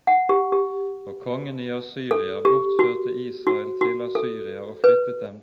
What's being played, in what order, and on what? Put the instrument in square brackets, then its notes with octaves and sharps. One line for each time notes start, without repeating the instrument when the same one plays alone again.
[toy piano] F#5
G4
G4
A4
G4
F#4
F#4
F#4
A4
B4